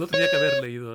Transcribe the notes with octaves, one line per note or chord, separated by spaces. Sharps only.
C#5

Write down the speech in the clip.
no tenía que haber leído